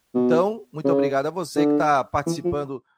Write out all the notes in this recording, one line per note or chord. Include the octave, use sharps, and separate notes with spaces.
B2
C#3
D3
E3
F3